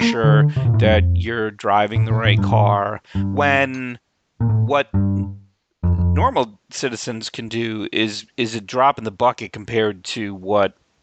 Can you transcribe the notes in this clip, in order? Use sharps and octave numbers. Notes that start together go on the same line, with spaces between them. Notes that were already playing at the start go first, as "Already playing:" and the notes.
A#3
D3
C3
A#2
A2
G2
F2
A2
A#2
A2
G2
A2
G2
A#2
A2
G2
F2
F2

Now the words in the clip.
sure that you're driving the right car. When what normal citizens can do is is a drop in the bucket compared to what